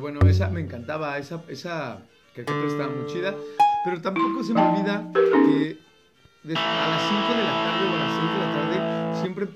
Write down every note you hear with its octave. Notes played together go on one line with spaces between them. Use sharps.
F#2
D3
G#5
E4 C6
F3 D#4 D#5 G5 A5
G4 A#4 B4
B3 C#4 D#4 G#4 A4
E3 A3